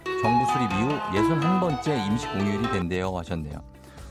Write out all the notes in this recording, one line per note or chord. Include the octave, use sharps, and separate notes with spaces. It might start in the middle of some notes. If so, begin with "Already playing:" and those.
F#4
G#5
B3
F3
G#3
E4
B3
F#5
D3
A3
G4
C4